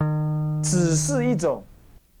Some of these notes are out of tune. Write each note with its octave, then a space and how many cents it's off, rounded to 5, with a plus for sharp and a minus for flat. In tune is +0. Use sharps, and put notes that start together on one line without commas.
D#3 -35